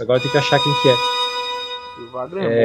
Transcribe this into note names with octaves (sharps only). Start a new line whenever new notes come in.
B4 D#6